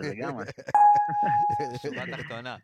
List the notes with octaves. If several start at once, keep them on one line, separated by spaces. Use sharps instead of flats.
G#5